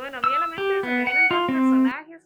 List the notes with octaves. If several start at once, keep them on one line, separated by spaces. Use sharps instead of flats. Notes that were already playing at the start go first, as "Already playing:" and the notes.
E6
G4
B3
F#5
F4
C4